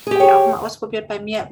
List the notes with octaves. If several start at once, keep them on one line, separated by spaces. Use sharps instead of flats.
G4 G#4 C#5 G5